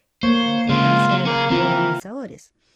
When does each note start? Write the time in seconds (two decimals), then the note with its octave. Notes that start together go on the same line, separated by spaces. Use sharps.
0.23 A#3 C5 C#5 C#6
0.69 C#3 G#3 C4 F4 F5
1.11 F#3
1.25 A#3 C#4 G#4
1.50 E3 C4 F4 A#4